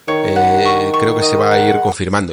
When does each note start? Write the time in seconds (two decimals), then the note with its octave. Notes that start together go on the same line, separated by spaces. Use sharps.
0.08 D#3 C#5
0.36 F#5
0.65 C#6
0.94 C#6
1.22 D#5
1.51 F#5
1.73 G#3